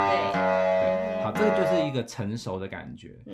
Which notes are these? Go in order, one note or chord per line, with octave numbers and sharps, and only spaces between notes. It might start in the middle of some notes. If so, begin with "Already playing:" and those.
Already playing: G2
F#2
F#2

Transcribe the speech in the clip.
对对，好，这个就是一个成熟的感觉。